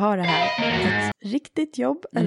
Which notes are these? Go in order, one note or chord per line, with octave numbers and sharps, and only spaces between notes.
F5 B5
D#5
A#3 A#4
E2 F#4
G#2